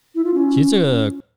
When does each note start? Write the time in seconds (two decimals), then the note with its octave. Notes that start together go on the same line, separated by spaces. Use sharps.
0.15 E4
0.25 F4
0.34 C#4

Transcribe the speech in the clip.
其实这个